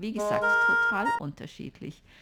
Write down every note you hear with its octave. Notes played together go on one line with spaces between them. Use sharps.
G#3
A#4
A#5